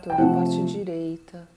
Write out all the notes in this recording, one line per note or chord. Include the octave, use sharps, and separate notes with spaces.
G5
C3 F3 A3 F#5